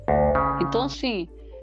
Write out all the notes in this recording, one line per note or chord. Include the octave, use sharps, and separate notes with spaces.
D2
C#3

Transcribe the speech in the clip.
Então, assim,